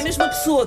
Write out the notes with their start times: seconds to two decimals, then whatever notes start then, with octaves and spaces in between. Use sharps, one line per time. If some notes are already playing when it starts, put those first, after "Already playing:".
Already playing: E3 A3 C#4
0.20 D5 F#5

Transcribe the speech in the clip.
a mesma pessoa